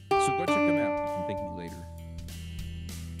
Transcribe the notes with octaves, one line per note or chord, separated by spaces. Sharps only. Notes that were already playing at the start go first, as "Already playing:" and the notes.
G4
D4